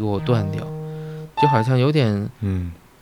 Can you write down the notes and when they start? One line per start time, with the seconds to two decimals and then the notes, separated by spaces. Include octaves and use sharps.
0.19 D#3
1.37 A5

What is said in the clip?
给我断掉，就好像有点嗯。